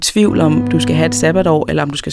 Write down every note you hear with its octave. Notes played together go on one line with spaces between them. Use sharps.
G#1 B3